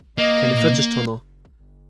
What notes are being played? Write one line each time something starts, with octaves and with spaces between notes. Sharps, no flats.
A#3 D#5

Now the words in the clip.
Keine Mhm. 40-Tonner.